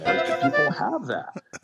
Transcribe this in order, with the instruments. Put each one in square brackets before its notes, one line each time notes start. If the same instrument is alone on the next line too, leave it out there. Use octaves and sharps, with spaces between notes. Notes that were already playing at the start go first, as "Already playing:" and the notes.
[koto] B3 F4 C5 [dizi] F5
[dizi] E5
E5
F5
D5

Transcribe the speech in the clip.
Like people have that,